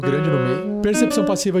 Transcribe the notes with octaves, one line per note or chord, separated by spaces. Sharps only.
F#3
C5
G#3
B3 D#4
D4 C#5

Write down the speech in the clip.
grande no meio. Percepção passiva